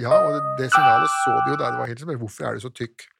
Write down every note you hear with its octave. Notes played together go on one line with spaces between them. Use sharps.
D#5
G5 D6 E6 F#6